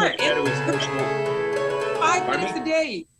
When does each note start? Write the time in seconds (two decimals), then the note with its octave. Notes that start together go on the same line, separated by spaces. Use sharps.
0.19 F#3 B4
0.45 C#3 A4
0.73 A3 G#4
0.99 A3
1.26 E3
1.53 C#3 C#5
1.70 B4
1.80 A3 A4
1.95 G#4
2.07 D#3 F#4
2.33 D#3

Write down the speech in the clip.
much better with social. Five Pardon minutes me? a day.